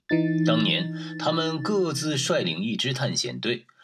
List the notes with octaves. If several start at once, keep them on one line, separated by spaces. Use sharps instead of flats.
E3 D#4 A6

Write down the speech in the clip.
当年，他们各自率领一支探险队，